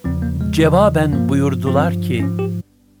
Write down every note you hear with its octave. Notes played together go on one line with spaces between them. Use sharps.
E2 C#3 F3 C4
A#3
G#3
E2 C#3 F3
G2 F3 A#3
G2 F3 C4
G#2 F3 C#4
G4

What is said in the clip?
Cevaben buyurdular ki,